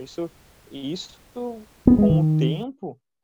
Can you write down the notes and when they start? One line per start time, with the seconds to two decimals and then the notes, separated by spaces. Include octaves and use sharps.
1.87 B3
1.98 G#3
2.10 D#3